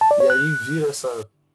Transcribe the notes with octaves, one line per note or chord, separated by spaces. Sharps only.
A5
D5
C#5
F#6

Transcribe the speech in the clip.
E aí vira essa